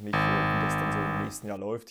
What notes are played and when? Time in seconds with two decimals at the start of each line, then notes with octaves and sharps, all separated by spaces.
0.13 G#1